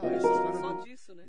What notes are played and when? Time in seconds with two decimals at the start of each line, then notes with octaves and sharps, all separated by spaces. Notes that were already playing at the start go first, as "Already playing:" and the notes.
0.02 F#3 C4 F4 D#5
0.13 F5
0.24 A#4
0.35 A#4